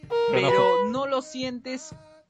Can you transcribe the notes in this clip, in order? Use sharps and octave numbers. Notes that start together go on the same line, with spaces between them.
A#4
B4